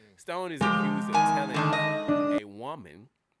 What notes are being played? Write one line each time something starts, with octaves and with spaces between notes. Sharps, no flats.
F3 G#3 G4
E2 D#3 G#5
D3 D#3 D4
D#5
D4